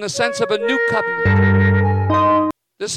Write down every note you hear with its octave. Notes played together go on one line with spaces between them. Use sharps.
C#5
A#4
G2 A4
G#5
D#4 D#5 C6